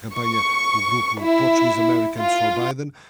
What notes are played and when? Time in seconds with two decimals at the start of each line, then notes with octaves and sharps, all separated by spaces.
0.15 C#6
1.21 E4
2.18 F4